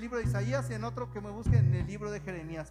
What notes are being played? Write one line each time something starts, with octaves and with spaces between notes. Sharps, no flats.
B2
G#2 C3
D3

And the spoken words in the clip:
libro de Isaías y en otro que me busque en el libro de Jeremías,